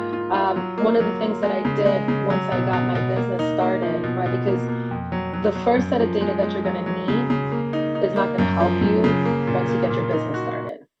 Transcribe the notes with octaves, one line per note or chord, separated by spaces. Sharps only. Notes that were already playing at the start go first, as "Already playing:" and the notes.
Already playing: G#2 G#3 A#3 F4
F4
F4
F#3
A#3
F#3
A#3
G#3
C#3
G#3
C#3
F#3
B2
B2
B2
A#3
D#4
A#3
F3
B2
B2
A#3
A#3
F2
F#3
F#3
F#3
F#2
F3
G#3
G#3
F#3
F#3
C#3
C#3
A#3
D#4
D#4
A#3
F#2
F3
F#2
C#3
A#3
A#2
A#3
A#2
D#4
F#4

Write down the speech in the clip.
Um, one of the things that I did once I got my business started, right? Because the first set of data that you're going to need is not going to help you once you get your business started